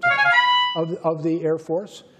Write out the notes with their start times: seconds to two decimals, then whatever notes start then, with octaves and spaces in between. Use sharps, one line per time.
0.03 F5
0.10 C#5
0.18 G#5
0.25 F5
0.32 B5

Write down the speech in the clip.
times, of, of the Air Force.